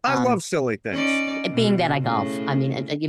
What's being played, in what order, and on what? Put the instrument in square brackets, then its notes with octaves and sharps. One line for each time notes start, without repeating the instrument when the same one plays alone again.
[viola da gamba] C#4 D#4 D5
B2
A2 C#3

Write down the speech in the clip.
I Um, love silly things. being that I golf. I mean, uh, you